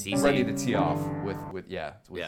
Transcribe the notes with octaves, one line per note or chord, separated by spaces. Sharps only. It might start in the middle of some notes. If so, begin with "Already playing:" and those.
C#3 G3 C#4
A1 G2 D3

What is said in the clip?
ready to tee off with with yeah with Yeah.